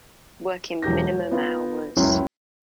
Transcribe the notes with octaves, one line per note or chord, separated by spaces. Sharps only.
E1 F#3 G4 G6 A#6
C#5
B3 F4 B4
F#1 C#2 F#3 C#4 E4 C6